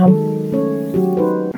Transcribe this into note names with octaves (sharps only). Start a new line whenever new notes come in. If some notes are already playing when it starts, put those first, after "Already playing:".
D#3 F#3 G#3 A4
A3 C#4 C#5
F#3 F#4 G4
D#4 B4 C5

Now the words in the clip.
haben.